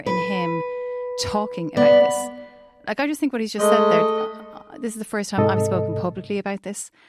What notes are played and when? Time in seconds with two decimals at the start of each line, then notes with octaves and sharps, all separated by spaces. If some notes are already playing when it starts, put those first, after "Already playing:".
0.06 B4
1.77 B3 D5
3.59 G#3 A3 D#5
5.38 G#2 C3 A4 D#5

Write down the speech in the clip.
in him talking about this. Like, I just think what he's just said there, uh, uh, this is the first time I've spoken publicly about this.